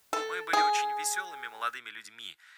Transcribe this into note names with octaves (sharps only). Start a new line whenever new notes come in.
A4
G#4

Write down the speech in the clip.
Мы были очень веселыми молодыми людьми,